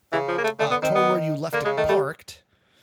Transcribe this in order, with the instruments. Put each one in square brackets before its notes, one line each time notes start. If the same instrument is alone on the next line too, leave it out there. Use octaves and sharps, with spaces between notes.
[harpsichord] C#3 [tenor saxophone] E3
[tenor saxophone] F3
A#3
A3
[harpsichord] D3 [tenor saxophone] A3
[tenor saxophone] B3
[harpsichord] D#3 [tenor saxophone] C4
[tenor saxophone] B3
[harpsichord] D3 [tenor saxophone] A#3
[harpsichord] C#3 [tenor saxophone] G#3
[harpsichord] D#3 [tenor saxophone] A3
[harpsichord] G3 [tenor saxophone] A3